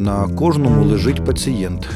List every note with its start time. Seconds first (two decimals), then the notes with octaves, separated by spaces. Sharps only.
0.12 F2
0.60 D3
0.94 E2
1.41 F#2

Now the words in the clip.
На кожному лежить пацієнт.